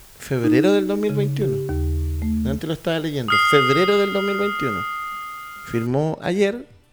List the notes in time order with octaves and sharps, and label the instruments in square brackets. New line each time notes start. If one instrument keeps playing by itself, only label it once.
[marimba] D#4
C#3
G4
D#2
A3
[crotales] D#6 F6 C7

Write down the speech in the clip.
febrero del 2021. Antes lo estaba leyendo. Febrero del 2021. Firmó ayer,